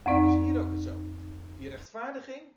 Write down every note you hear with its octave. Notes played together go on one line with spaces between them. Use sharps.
F2 C4 D#4 D5